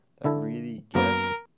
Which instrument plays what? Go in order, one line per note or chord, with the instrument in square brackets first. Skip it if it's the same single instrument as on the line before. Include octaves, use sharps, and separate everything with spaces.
[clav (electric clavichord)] D3 E4 A4
[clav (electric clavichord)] F#2 A#3 B3 [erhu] A#4